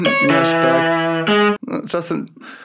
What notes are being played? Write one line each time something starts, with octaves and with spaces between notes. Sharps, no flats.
C#5
E3
G#3